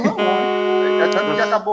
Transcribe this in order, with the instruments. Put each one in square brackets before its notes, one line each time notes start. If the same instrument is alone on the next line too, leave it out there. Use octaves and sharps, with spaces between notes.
[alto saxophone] G#3 [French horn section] F#4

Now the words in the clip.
o Ramon, né? É, tanto que acabou